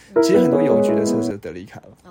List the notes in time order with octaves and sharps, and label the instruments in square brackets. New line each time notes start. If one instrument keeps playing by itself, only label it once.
[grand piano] E4 [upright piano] A#4
[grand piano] B3 [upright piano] B4
[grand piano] G#4 [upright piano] C#5
[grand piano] G#3 [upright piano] C#5
[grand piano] E4
B3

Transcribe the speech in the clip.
其实很多邮局的车是德利卡了。